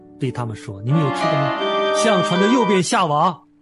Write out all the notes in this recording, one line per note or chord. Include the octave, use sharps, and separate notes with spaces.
F#3 C#4 D4 F4
D4 E4 D#5
G#3 D#4 G4 D6 G6
F#4 B4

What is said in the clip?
对他们说：“你们有吃的吗？”向船的右边下网，